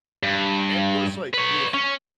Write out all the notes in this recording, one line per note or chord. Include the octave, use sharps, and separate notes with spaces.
G2
B4 C#5
C#4